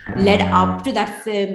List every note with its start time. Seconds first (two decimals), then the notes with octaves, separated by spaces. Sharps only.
0.09 G2
0.15 B2
0.21 F#2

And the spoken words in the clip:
led up to that film.